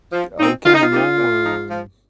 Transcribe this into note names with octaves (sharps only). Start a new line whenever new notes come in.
F3
C4 D#4
D#3 F4
D#4
F4
G3 A#3 D#4
A#2
F3 D#4
F3